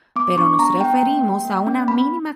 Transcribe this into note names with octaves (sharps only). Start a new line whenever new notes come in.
B3 D6
D4 C#6
B3 A#5
B3 G5
A#3
A#3
A#3
C#4
B3 B5